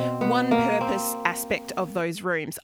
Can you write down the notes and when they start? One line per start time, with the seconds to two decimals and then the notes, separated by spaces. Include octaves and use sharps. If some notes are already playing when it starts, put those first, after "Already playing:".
Already playing: B2 C4
0.21 B3
0.51 A#3
0.81 C4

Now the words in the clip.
one purpose aspect of those rooms.